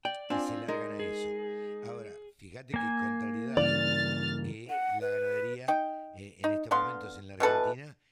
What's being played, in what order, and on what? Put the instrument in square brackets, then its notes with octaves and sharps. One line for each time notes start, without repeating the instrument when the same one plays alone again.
[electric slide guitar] D5 [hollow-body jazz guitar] G5
[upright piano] C4 F4 G#5 [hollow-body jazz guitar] D4
[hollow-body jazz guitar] G#3 A#4 [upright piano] D#4
[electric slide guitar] G#4
[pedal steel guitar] A#3 G#5
[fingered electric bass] G2 C#3 E3 [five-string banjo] D5 [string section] F6 A6
[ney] F#5
B4
[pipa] D#4 G5
D#4
D3 B3 F5 C6
B2 E3 A4 B4